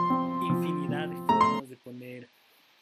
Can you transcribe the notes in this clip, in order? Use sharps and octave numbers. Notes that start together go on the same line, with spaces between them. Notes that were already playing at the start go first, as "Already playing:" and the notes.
Already playing: F3 C6
C4
F3
F3
A3 A#5
C6